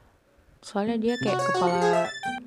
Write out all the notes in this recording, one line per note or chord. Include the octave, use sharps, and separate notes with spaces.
A6
F#4
C#5
F#4
C#7
G#4
E5
A6
G5